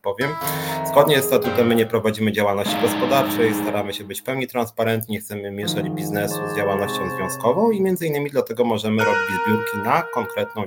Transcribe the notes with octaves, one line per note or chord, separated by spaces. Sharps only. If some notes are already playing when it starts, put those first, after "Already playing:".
E4
F2 D#3 F5
E5 A#5
G#4
G2 A#2 C5 G5
G#3 A3 D4 D#4 F5
G#2 D#3 F3 D#4 F#4
G#3 C5 C#5 A5 D6
C3 C#6
A#4 A#5 F6 F#6 D#7